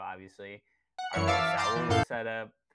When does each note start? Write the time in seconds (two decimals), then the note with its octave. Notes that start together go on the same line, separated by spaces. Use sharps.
0.98 F#5
1.13 F#2 E3 E4 C#5 C#7
1.27 E5 F5 A5 D6 E6
1.57 A#5 C6 D6 G6 A6 C7
1.76 E3
1.89 F#2 A2 A4 F5 G6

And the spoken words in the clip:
Obviously, our boy Saul was set up.